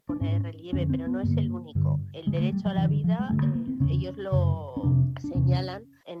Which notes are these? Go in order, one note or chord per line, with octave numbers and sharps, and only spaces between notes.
D4
G#2 C#4
F2 D3 C#4
C4
B3
G2 D3 A#3
G2 D3
G2 D3 G#3
A3
G3
F#3
G2 D3 E3
F3
G#3
G2 D3 A3
A#3
A#3
C4
E2 C#3 C#4
F#2 C#3
C#4
F2 C3 D4
D4
E2 C3 C#4